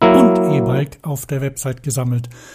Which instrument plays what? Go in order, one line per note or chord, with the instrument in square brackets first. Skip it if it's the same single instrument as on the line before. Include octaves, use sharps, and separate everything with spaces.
[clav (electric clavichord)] F#3 A#3 E4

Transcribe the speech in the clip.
und E-Bike auf der Website gesammelt.